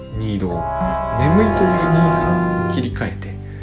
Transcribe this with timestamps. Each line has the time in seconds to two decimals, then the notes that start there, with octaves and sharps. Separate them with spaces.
0.48 G#3 C#4 E4
0.81 F#3
1.28 B2 D#3 F4
1.78 E3
2.27 F3